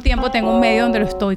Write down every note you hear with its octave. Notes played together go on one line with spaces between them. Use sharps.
C4
F#3